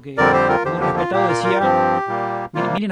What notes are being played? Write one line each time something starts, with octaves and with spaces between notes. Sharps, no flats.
F2 D3 G3 C4 A#4 D5
G4 C5
F4 A#4
F2 D3 F3 A#3 G4 C5
G4
F4
A#2 A#3 G4
F4 A#4
F4 A#4
G2 F3 C4 G4
A#2 G3 A#3
C3 G3 A#3 F4